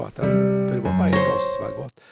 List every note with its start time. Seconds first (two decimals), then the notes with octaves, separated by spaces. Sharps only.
0.22 C3 G3
0.85 F#2
1.13 C5 C#5 A#6